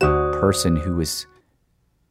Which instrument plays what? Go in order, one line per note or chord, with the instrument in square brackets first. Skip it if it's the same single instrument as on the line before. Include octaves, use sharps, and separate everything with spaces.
[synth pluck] D2 E7 [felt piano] F#4 [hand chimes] C5 D5 D#6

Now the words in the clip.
person who was